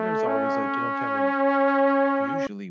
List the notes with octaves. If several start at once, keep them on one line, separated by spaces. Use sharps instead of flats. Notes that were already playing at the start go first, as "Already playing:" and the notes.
Already playing: A3
C#4